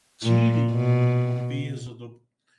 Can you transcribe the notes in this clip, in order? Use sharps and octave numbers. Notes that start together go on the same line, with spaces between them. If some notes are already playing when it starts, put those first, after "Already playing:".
A#2
B2